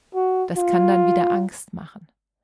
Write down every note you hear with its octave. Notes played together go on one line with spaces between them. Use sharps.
F#4
F4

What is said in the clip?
das kann dann wieder Angst machen.